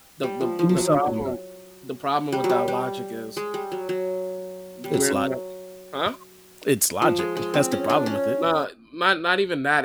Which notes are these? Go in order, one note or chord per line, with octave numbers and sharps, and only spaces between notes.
G3
F3
F3
F3
F#3
G3
F#3
G3
G3
G#3
G3
F#3
F#3
G3
F#3
F3
G#3
G#3
C4
C#4
D4
C#4